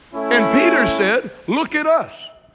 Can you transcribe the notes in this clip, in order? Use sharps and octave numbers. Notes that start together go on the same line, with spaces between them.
A3 C#4 E4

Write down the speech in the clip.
And Peter said, Look at us.